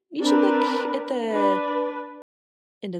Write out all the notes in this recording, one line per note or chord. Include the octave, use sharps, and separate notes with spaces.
C4 D4 A#4 B4
D4 B4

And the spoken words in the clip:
you should look at the into